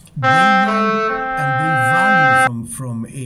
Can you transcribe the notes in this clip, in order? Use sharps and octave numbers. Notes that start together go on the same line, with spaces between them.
C4
A3
C4